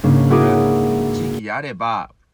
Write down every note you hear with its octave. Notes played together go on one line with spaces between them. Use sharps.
G#2 C#3 A#3 C#4 D4
E4 F#4 G#4 A#4 D6 D#6